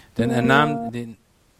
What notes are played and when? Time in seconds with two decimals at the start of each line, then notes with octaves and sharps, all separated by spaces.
0.19 A#3
0.44 A#3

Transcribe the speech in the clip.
Denn er nahm den,